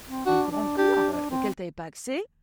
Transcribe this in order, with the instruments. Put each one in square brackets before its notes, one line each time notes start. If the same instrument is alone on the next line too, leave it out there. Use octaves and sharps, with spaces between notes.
[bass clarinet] C4
[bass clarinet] D4 [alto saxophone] F#4
[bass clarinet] D4
[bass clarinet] D4 [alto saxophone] G4
[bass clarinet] D4
D4
C4